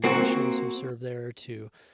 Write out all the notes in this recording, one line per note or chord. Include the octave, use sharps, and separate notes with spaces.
A#3 C4 F#4